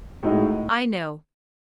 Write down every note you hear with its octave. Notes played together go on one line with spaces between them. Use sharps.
A2 G#3 D#4 F#4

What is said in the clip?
I know.